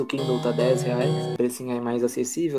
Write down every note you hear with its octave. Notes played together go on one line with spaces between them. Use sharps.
D#3 G#3
C#3 F#3
B2 D#3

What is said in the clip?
O Kindle tá 10 reais. O precinho é mais acessível.